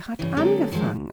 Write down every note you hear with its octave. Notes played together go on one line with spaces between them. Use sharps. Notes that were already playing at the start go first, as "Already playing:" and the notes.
G2 C#3 E3
D3 F#3 G#3 C4 G4 A4
D#3 F3 F#3 G#3